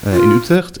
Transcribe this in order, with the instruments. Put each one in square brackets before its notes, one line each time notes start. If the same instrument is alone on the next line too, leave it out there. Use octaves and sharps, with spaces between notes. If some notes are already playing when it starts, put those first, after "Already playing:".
[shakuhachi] F4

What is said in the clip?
in Utrecht.